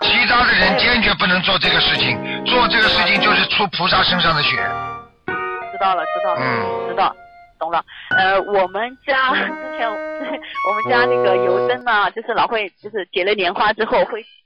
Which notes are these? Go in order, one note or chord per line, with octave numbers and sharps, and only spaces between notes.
G#4 A#4
C#4 D#4 G#4
F#3 G#3 A#3
C2 C#3 D#4
E4
F#4 C5
D#1 D3 A#3 C#4 F#4
A#3 G5 D6 G#6
D#1 G4 A#4 F5 D6
F#4 A#4 D#6
F5
D#5
C3 F#3 A#3
F#6
G3
D#4
C#6
B2